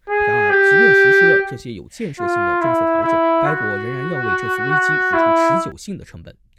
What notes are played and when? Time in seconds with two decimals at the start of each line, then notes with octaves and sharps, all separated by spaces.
0.09 G#4
0.50 G4
2.19 F4
2.61 E4
3.03 E4
3.46 F#4
4.72 F#4
5.14 E4